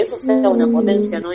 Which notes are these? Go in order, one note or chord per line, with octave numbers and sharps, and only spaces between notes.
C4
A#3
G#3